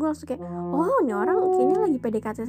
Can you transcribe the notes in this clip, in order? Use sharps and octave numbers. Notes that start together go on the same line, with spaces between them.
F3
F#4